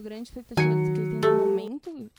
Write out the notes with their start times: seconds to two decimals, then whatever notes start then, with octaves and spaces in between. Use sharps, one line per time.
0.57 D#3 F#3 G#5 C#7
1.23 A3 G4